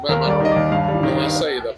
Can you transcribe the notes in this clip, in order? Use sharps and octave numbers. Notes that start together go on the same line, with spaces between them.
D#2 A#4
G3 D5
D#3 D#5
D#2 D5
G2 F5
G3
D#3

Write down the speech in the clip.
Mas não, não há saída.